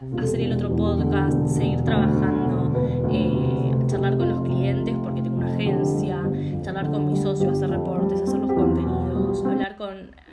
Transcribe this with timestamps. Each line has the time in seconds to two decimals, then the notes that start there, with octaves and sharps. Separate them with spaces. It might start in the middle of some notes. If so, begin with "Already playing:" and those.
Already playing: C3
0.12 E1 F4
0.22 A4
0.26 G4
0.41 E1 F4
0.55 G4
0.71 E2
0.86 G4
0.99 D3 G4
1.28 E1
1.57 E1
1.87 D2
2.16 D3
2.45 E1
2.74 E1 B4
3.04 D2
3.32 C3
3.62 F1
3.91 F1 G4
4.20 F2 F4
4.49 C3
4.78 F1
5.07 F1
5.37 F2
5.66 D3 G4
5.94 G3
6.24 G1
6.52 F2
6.82 D3
7.12 G3
7.40 G1 G4
7.70 F2
7.98 G3
8.27 C4
8.49 G4
8.57 E2 F4
8.86 B2
9.15 G3
9.45 C4